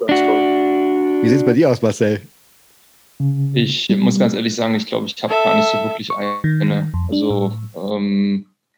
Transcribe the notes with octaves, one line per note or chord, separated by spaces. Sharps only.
D4 F#4
C#3
G3
A4 E5
C#6
D#3
F2
D4
A2